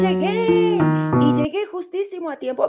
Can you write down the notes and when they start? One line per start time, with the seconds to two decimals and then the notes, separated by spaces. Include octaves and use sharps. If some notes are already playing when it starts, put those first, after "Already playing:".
Already playing: F#3
0.48 F3
0.80 D#3
1.13 B2